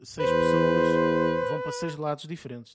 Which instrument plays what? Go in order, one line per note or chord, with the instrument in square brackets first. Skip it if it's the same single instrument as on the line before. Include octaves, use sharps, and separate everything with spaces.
[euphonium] E2 [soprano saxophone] B4 [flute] C5